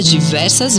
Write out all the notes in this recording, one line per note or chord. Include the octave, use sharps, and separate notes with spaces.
E3